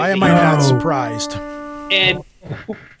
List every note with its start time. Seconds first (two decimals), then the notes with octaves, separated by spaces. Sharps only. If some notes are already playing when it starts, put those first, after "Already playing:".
0.24 D4